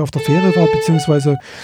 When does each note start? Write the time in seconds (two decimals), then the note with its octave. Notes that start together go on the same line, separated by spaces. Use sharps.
0.17 A4
0.95 F#5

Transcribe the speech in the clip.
auf der Fähre war, beziehungsweise